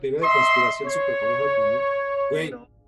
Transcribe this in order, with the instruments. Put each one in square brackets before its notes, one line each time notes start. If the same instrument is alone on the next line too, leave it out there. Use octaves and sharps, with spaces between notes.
[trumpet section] D#5 E5 C6
C#5